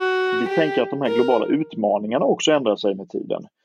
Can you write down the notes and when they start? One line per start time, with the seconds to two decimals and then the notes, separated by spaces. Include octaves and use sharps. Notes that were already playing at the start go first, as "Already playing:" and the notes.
Already playing: F#4
0.48 G4
1.06 A#4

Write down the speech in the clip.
vi tänker att de här globala utmaningarna också ändrar sig med tiden.